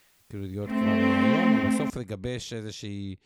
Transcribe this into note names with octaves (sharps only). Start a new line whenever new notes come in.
A3 C4